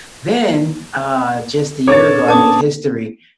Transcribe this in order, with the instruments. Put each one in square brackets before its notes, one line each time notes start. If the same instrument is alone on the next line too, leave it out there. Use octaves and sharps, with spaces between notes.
[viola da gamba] A#2 D3 A4 [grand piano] C#5 [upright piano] D6 G#6 A6
[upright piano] B3 C#4 [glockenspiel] A5 D6 D#6